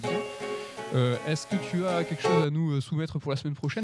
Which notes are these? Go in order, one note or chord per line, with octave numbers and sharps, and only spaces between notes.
G#3 C4 F#4 C#5
G#3 C4 F#4 C#5
A3 C#4 F#4
A3 C#4 F#4
G#3 C4 D#4
G#3 C4 D#4
E3 C4 F#4 A4